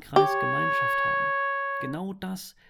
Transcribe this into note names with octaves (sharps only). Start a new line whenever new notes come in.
G4 C#5